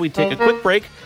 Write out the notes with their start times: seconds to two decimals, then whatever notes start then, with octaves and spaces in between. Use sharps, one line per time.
0.17 G3
0.40 A#3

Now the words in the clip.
We take a quick break